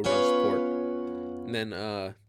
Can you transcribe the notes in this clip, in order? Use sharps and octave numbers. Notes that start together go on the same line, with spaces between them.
B3 C#4 F4 B4 C#5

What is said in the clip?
run support. And then uh,